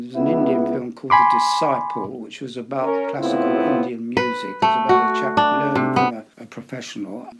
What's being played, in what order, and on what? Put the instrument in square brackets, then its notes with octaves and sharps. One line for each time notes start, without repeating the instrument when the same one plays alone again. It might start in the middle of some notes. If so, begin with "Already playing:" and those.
[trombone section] C#2 B3 E4
[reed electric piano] G#5 B5 C6 D6
[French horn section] C#4 A#4
A2 C#3 B3 C4 E4 F4
[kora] B4
A3
F#4
D4
C3
B3